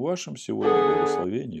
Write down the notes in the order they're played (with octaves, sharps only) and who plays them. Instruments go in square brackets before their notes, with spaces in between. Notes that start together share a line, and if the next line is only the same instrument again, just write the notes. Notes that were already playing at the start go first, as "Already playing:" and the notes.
[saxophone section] D3 B3 [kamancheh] G#4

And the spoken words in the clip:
вашим сегодня благословение